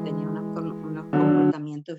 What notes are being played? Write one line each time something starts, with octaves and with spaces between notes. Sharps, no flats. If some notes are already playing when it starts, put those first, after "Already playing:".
Already playing: E3 G#3
D3 F#3